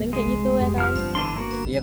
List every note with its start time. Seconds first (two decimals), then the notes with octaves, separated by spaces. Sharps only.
0.13 G#3
0.78 F3 F6
1.15 D3 E3 D4 C6
1.36 A#3 F#4